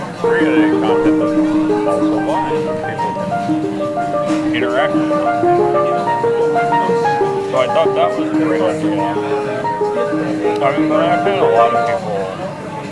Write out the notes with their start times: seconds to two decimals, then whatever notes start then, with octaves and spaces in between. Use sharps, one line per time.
0.24 A#4
0.41 D#4
0.57 D#4
0.73 G4
0.89 A#4
1.05 D#4
1.21 D5
1.37 D#4
1.54 D#4
1.69 G#4
1.86 D5
2.02 D#4
2.18 G5
2.34 A#5
2.50 A#4
2.68 D#5
2.84 G5
2.99 A#5
3.16 D5
3.31 F5
3.49 D#4
3.64 G4
3.80 D5
3.97 F5
4.13 D5
4.29 D#4
4.45 D#4
4.61 G4
4.78 D5
4.94 D#4
5.10 D5
5.26 F5
5.43 F4
5.59 G#4
5.74 D5
5.92 F5
6.07 A#5
6.24 A#4
6.39 A#4
6.56 F5
6.72 A#5
6.89 A#4
7.05 G#5
7.21 G4
7.36 G4
7.54 D5
7.69 G#5
7.85 G4
8.02 D#5
8.18 D#4
8.34 D#4
8.51 A#4
8.67 D#5
8.83 D#4
8.99 A#5
9.16 G#4
9.31 G#4
9.48 D#5
9.64 A#5
9.81 G#4
9.96 D5
10.12 D#4
10.29 D#4
10.44 G#4
10.62 D5
10.78 D#4
10.93 D5
11.10 F5
11.26 G4
11.42 A#4
11.58 D5
11.75 F5